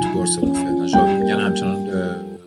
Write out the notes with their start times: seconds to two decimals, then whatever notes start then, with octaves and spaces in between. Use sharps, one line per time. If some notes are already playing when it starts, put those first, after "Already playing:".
Already playing: F3 D#4 G#5
0.17 F3
0.42 C#4
0.69 F4
0.93 G3 G5
1.19 A#3